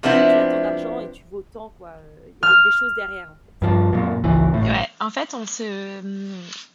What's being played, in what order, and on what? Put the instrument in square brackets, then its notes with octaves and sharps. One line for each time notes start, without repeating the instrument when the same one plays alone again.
[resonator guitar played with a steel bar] C3 F3 B3 C4 D4 E4
[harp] F6
[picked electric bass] G2 F3
F#2 A#2
G#1 C#2 E3
G#1 A2